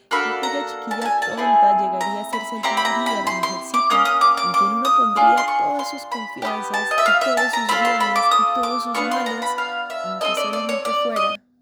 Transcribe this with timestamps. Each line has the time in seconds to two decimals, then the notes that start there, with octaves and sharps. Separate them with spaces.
0.11 A#3 D4 F#4 A4 B5
0.43 A#5
0.91 A5
1.02 A5
1.06 G#5
1.22 A5
1.37 A3 C4 E4 G#4
2.01 A#5
2.33 B5
2.63 C4 E4 G4 A#5
2.77 B5
2.85 A#5
3.06 B5
3.27 C6
3.43 C6
3.74 D6
3.90 A#3 C#4 D#6
4.05 D#6
4.21 D6
4.37 D6
4.54 D6
4.85 D#6
5.16 D4 F4 G#4 D6
5.37 C6
5.48 C#6
5.79 C6
6.12 B5
6.42 B3 E4 G4
6.74 A5
6.91 D#5
6.98 E5
7.06 F5
7.21 E5
7.37 A5
7.53 A#5
7.69 C4 F4 A4 B5
7.85 C6
8.00 B5
8.16 D6
8.31 D#6
8.63 D6
8.95 B3 D4 F4 C#6
9.11 C6
9.26 A#5
9.42 B5
9.58 F5
9.90 E5
10.21 C4 E4 A4 D#5
10.37 D5
10.53 D5
10.69 C#5
10.85 D5
11.16 D#5